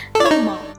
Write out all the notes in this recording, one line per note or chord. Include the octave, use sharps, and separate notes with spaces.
A4
D5
C#5
D#4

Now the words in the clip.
那么，